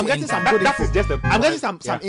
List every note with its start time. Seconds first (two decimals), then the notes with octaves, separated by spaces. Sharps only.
0.29 C#5 D#5
0.82 G#1
0.97 D6
1.24 A#1 D#2 B2 G4 C5 G#5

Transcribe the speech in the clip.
I'm getting some That- good that info. is just a- I'm getting some, some yeah.